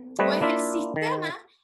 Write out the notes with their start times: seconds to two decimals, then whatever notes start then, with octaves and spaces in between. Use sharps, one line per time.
0.19 G3 A3 C4 B4 C#5 D#5
0.41 A#3 D4 E4 F4 E5
0.96 D#3